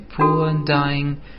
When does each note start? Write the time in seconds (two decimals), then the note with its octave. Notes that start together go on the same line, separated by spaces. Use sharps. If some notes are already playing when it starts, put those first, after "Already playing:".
0.19 D4 F#4 A4
0.72 D4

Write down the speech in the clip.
poor and dying,